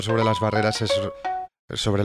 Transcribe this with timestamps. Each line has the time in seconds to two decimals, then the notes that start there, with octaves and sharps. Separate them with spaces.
0.09 C5
0.21 B5
0.55 F#5
0.75 A#4
0.90 C#5
1.25 F#4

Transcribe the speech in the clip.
sobre las barreras es sobre